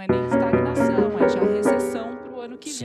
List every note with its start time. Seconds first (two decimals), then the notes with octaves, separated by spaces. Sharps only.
0.09 B2
0.31 A#3 C#4
0.53 B2
0.76 A#3 C#4
0.98 G#3
1.20 B3 G4 A#4 C#5
1.42 G#3
1.65 B3 G4 A#4 C#5